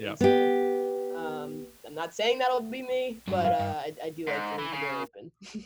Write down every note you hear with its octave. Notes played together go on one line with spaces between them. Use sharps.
B3 G4
G2 F#3
F5
G2
G#2
E3
C#3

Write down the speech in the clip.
Yeah. And so um, I'm not saying that'll be me, but uh, I, I do like to leave the door open.